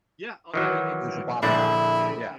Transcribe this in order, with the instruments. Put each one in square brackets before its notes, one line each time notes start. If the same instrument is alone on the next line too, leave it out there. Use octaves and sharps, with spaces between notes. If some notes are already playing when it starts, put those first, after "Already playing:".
[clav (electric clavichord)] D#3 E3 F#3
[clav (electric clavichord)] A#1 D3 D4 [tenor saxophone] E4